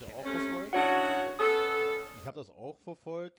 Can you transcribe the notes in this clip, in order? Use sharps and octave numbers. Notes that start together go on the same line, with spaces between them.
C3 A3 C#4
C#3 D4 E4 F#4 C#5 F#5
B3 C#4 A4 D#6